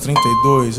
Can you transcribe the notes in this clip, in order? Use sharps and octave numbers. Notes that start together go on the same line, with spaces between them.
C6